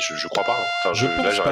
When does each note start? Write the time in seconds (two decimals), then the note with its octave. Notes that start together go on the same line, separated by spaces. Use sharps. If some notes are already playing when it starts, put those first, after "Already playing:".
Already playing: E5
0.37 F5
0.98 F5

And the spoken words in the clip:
Je, je crois pas. hein. Enfin, Je, je, pense là, j'ai pas.